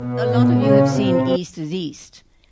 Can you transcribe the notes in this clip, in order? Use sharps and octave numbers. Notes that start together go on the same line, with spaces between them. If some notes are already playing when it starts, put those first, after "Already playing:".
Already playing: B2 B3
A#2
A#2 C#3 C#4
A2 C3 C4